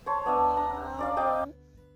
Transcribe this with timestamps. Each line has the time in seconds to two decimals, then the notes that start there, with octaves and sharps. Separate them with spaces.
0.06 C5 C#5 A5
0.26 B3 D4 E5
0.57 A#5
0.99 D4 D5 F5
1.17 D#5 F5 G5 D6